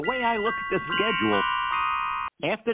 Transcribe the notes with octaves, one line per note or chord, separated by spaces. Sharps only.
F6 B6 F7
C#6 G6 B6
C6 F6 G6 B6 F7 F#7
G6 A#6 C#7 D7 E7
B5 C6 D6 F#6 F7 G7
A#5 C#6 D#6 A#6 C7 D#7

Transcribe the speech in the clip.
way I look at the schedule, after